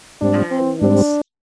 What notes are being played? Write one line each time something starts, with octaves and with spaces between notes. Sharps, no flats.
G#2 G3 C4 D4
C4
G#2 G3 C4 D4